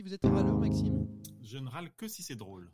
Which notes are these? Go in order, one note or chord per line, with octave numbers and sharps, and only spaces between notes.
D#2 G#2 C3